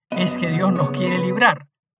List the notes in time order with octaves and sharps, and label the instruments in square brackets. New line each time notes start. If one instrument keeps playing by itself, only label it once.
[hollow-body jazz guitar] F#2 C#3 B3 D#5
F#2 C#3 B3
C#3 B3 C#5
C#5
C#3 B3 B4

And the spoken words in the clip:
es que Dios nos quiere librar,